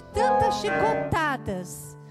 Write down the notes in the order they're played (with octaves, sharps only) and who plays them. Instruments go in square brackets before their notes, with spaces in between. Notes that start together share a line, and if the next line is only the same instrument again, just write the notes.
[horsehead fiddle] G#3 [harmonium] B3 G#5 [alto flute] C5
[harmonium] F#2 [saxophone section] D#3 [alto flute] D5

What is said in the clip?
tantas chicotadas,